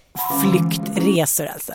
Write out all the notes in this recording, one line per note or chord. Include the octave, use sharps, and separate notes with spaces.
F#5 G#5 B5 C6
D3 G3 C#4 F4 F5 D6
E3 G3 G#3
G#3 F4
C#4 E4 G#4